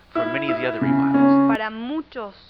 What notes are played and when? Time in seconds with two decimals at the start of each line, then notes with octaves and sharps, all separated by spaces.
0.15 E4
0.49 E4
0.81 C#3
1.14 C#4